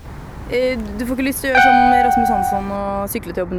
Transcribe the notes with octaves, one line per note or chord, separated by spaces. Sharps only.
F#5 G5